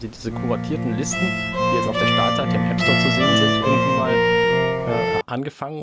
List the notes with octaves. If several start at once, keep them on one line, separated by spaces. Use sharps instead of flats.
A#2 F3
A#2 F3
A2 F3 E5
A#2 F3 C5
A#2 F3 D5
A#2 F3
A#2 F3 E5
A2 E3 D5
A#2 F3 C5
A#2 F3 A#4
C3 F3
F3 A4